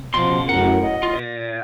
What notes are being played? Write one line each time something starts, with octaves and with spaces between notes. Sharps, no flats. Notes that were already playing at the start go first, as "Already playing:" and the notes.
B2 F3 C6
F#2 A2 A#4 F#5
D#5
F4